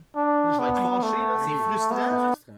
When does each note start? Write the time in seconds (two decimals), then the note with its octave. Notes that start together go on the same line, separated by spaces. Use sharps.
0.15 D4
0.59 B3
1.03 A3
1.91 B3